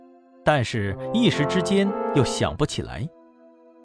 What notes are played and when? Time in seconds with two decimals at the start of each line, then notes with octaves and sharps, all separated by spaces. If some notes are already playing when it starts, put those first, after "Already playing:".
0.86 C3
1.31 F2 C3 A3
1.83 A3 A#3 C4 G#4 A4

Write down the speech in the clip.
但是一时之间又想不起来。